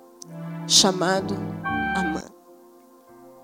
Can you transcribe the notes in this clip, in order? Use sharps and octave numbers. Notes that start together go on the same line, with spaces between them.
E3 D4 E4
G#1 G3
D2 F#3 A4 G5 C#6 C#7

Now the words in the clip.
chamado Amã.